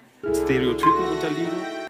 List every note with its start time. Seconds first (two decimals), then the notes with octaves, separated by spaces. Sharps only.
0.23 C2 D3 E4 G#4 A4 F6
0.83 A3 F#4 C6 A#6
1.41 D#4 E4 E5 G5